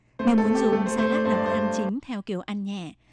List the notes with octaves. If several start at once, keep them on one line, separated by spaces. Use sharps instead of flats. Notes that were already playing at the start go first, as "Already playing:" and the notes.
A3 C5
A4
A3
G4
A3 A4
C5
A3 C5
D5
G2 C5
D5
C5
G2